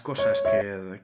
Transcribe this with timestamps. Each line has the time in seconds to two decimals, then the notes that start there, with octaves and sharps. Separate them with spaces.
0.18 C#5
0.45 C#5 E5